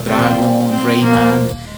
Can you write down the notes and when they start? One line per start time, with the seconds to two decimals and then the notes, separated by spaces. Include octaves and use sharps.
0.08 G3 C4
0.19 F3
0.31 G3
0.71 C4
1.01 F3 A#3